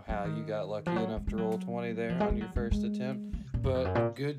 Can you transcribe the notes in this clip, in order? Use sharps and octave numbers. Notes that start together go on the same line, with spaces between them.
F#3
D#3
F3
F#3
G#3
G#3
F#3
F3
G#3
G#3
F#3
G#3
G#3
A#3
B2
A#2
F#2
F2
F#2
A#2